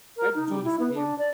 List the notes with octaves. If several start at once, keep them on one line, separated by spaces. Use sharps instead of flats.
A#4
D#4
G3
E4
B3
D4
D5